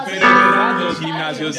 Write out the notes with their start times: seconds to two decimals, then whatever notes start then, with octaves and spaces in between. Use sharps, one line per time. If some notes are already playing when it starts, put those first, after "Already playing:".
0.21 G3 B3 A4 C#5